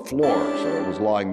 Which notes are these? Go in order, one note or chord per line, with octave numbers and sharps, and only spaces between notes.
G#3 C#4 D4 E4 G4 A5